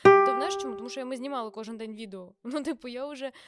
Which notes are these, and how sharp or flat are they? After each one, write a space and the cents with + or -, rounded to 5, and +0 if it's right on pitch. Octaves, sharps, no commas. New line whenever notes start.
G4 +10